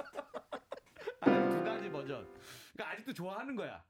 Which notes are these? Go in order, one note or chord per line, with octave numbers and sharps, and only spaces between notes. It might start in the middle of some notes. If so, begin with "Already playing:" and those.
C3 G3 B3 C4 F4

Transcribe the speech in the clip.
그두 가지 버전. 그러니까 아직도 좋아하는 거야.